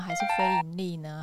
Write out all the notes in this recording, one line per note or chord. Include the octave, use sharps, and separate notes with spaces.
F5
G5
A5
A#5